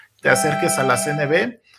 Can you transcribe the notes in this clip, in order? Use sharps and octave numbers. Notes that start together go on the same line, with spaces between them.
G3 E5 G5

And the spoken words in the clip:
te acerques a la CNB